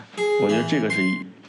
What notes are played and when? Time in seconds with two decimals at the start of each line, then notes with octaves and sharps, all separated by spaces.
0.18 G#4
0.49 E3
0.90 C6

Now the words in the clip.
我觉得这个是一